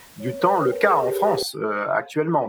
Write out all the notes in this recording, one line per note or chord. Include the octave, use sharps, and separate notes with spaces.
C#5
B4
A#4
G#4
G4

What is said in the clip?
du temps le cas en France euh, actuellement.